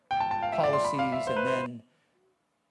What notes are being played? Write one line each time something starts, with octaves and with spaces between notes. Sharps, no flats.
G5
A5
A5
F5
E5
D5
C6
B5
F5
E5
C5
B4
C5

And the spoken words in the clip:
policies and then